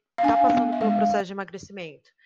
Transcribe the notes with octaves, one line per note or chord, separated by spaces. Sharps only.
F5
D4 G#5
B3
E5
G#3 F5